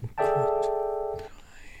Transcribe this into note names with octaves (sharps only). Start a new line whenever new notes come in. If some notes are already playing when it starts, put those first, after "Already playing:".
G#4 A4 D5 E5 G5 A5